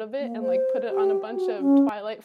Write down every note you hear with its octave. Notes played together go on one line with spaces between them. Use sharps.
A#3
C5
G4
F#4
C#4